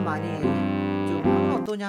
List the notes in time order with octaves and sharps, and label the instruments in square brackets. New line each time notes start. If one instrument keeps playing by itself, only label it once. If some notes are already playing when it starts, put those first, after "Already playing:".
Already playing: [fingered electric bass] G#2 [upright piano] D#3 G3
[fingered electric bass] G2 [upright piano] F3 C4 G4
[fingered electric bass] G2 [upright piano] F3 C4 G4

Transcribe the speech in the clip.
많이 좀 하면 어떠냐